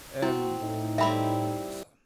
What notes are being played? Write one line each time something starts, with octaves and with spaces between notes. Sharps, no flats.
C4 E4 F#4
A2 D#4
G3 C4 E4 E5 B5